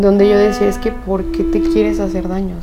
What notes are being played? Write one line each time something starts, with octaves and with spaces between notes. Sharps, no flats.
B3
E4